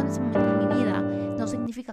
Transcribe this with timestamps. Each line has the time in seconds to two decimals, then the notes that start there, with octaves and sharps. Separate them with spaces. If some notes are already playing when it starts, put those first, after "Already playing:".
Already playing: G2 E3 A3
0.35 A2 G3 A#3 D4
0.71 D4